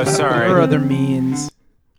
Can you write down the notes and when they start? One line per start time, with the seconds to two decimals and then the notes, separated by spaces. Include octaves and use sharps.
0.06 E2 G4
0.35 F4
0.49 E2
0.62 C4
0.91 F3
1.32 D3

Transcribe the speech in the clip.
oh sorry or other means.